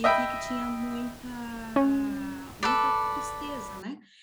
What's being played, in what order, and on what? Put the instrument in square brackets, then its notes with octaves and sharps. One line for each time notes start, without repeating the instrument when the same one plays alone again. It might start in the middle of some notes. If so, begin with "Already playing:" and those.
[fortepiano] D#5 E5 G5 B5
[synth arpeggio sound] C#4
[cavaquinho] A4 B4 D5